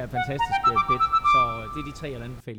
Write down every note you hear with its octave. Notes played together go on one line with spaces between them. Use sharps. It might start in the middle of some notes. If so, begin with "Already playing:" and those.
F#5
A#5
G5
E6
D6
D6
E6
E6
D6